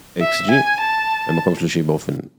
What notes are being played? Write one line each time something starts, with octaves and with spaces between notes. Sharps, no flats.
E5
G#5
A5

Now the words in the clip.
XG, במקום שלישי באופן,